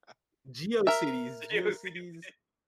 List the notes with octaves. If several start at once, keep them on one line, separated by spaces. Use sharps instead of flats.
A#4 E5